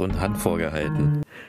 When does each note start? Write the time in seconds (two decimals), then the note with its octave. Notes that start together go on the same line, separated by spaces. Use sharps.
0.10 A3
0.26 G#3
0.82 D#3
0.95 D3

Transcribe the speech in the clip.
und Hand vorgehalten.